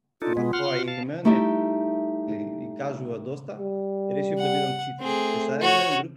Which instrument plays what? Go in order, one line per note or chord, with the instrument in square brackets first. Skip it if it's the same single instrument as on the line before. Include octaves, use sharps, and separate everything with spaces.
[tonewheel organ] D4 D#4 A4 [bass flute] F4
[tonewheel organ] B2 G#3 B3
F#5 C6 F6
F5 A5
[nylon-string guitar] G3 A3 D#4 E4 G4 E5
[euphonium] G3
[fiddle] F#5
[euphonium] A3 [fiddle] C4 G#4
[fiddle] F#4 C#5